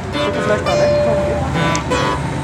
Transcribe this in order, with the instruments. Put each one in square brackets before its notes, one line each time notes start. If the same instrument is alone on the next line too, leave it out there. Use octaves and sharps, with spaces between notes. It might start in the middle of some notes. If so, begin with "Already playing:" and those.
[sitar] A2 D4
B2 G#3
F4 D5
D3 E3
A2 C3 B4